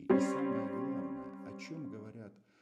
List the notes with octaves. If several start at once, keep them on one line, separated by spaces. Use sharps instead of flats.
G3 C4 C#4